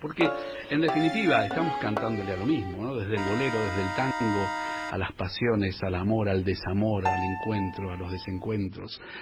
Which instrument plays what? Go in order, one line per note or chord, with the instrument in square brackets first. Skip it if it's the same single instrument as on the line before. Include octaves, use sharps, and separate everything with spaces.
[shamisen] D3 C#4 F4 [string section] C#5
[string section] C#4 F5 A6 [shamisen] E4 G4
[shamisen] B3 [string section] C#4 G#4
[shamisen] E3 [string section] G4
[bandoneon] D#4 F5 A#5 B5
[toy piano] F#5 [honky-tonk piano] A5